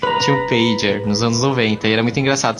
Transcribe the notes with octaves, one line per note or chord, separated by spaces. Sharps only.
B4 A#5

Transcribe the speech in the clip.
tinha um Pager nos anos 90. E era muito engraçado.